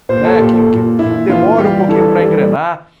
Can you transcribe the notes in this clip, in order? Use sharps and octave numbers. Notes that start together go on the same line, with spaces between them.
A#2 C5
A4
A#2 G4
A4
A#2
A#2 E4
E3 F4
G3 G4
E3 A4
G3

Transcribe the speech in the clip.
né? Que, que, que demore um pouquinho para engrenar.